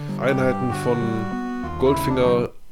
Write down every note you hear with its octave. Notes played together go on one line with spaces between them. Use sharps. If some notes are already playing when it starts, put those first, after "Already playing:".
Already playing: D3
G3
F#4
G4
G2
D3 F#4
G3
B3
D#2 F4
E4
C#3
D4
F#3 D#4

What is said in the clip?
Einheiten von Goldfinger